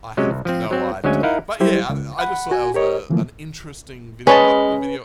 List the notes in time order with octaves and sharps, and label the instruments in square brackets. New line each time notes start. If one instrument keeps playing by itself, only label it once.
[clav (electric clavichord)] C3 F#3 G#3 C#4
C2
F3 C4
F#3 C4
D2 F#3 G#3 C#4 G#5
D#4 E4 A#4 F5 F#5
[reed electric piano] F#3 G3 E4 G4 C5
C#2
F#5 B5
F#4 G#5
G4 A#4 C#5 D#5
D3 E3 F3 A3 A#3
[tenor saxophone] G#3 [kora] C#4 [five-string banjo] G#4 C#5 A5 [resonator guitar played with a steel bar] B4